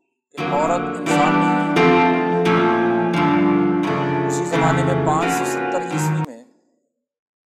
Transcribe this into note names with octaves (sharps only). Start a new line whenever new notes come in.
F2 D3 F#3 A#3
E3 G3 B3 D4
F3 A3 C4 F4 A4
A#2 F3 A3 C#4
G2 D3 F3
F#2 C#3 F3 A3 D4
F2 C#3 E3 A3
F3 A#3 C#4 F#4 B4
G#2 D#3 F#3